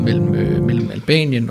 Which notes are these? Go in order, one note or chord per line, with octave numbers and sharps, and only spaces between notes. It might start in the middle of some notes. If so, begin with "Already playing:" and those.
Already playing: G2 D3 F3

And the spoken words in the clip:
mellem, øh, mellem Albanien